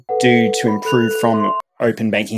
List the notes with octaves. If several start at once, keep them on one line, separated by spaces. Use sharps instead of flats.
A4 B4 F#5
B5
A4 F#6 F7
E5 C6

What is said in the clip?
do to improve from open banking.